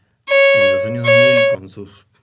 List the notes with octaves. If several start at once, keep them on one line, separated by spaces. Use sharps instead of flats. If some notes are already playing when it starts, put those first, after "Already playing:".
C#5
C#5